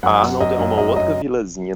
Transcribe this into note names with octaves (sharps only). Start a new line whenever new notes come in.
F#2 F#5
F#3
F#2 D#5
F#2
F#2 D#5
F#3 D#5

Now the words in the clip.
Arnold é uma outra vilazinha